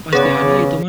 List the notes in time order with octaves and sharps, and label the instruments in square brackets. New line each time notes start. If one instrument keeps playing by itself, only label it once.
[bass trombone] C#3 [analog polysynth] B3 B4 [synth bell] G#4 [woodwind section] C#5 D5